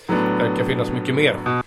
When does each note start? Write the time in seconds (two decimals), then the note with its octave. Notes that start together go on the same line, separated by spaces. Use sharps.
0.09 A2 F#3 B3 D4
1.46 B2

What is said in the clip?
det verkar finnas mycket mer.